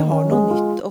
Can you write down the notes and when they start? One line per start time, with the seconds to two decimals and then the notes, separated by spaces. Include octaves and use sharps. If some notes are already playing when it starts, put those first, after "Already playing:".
Already playing: D#3
0.11 C#4
0.32 G#3
0.51 F4